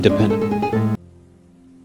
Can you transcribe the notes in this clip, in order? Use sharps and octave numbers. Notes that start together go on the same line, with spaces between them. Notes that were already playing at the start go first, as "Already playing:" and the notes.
G#2 G#3 D4
E4
A4
A4
G#4
G#4
A2 G#3 A4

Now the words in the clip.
dependent on Him.